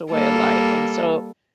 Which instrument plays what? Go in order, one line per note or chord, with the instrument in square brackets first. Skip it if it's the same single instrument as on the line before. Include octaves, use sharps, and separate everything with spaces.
[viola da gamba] G3 A#3 A4